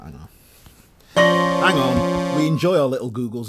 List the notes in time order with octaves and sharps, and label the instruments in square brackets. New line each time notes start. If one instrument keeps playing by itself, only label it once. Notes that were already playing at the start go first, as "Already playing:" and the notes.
[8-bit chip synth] F3 [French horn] C#4 [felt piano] D5 A#6 [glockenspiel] C6 C#6 G7